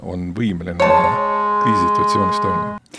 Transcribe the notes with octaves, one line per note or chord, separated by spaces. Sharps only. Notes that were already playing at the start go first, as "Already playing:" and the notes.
G#3 C#5 A5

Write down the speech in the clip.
on võimeline kriisisituatsioonis toimuma.